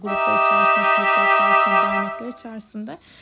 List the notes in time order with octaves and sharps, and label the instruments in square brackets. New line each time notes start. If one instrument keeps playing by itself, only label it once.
[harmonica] D#4 G4 E5